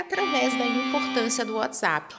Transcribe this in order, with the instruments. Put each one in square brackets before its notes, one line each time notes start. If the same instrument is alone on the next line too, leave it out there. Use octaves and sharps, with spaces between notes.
[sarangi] C4 [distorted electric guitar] D4 G4 [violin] D6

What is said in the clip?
através da importância do WhatsApp.